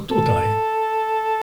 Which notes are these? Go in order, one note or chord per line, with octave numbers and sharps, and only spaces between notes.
A4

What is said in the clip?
tutaj